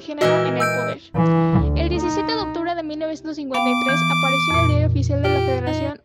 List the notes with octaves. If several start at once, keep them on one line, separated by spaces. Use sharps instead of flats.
A#2 E3 G#3 F#4 D#5 E6
E6 G6 D7
E3
D2
D#4
B3 F5 G5 D6
E3
F2 A#2
F4 G4
D#4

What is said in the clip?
género en el poder. El 17 de octubre de 1953 apareció en el Diario Oficial de la Federación